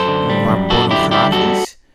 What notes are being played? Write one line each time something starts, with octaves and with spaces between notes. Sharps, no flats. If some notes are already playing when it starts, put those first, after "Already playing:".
Already playing: F#2 A4 C5
D3
G3
F#2
F#2 F#4 A4
D3 E4 G4
G3 E4 G4
F#2 F#4 A4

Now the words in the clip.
Mm. Maar pornografisch,